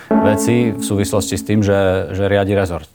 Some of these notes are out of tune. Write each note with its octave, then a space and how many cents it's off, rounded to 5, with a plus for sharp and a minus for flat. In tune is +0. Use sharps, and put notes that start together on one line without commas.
A3 -5 C#4 +0